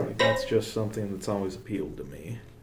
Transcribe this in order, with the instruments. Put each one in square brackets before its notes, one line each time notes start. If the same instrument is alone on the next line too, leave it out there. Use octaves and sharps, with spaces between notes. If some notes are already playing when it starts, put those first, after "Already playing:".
[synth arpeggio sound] C#4 C5 B5 A#6